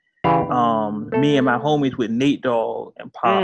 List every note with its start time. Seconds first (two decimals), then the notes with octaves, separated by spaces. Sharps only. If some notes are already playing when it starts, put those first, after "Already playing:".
0.24 C#3 E3 G4 D5 F5
0.49 D3
1.12 A3 A4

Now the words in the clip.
Um, me and my homies with Nate Dogg and Pac.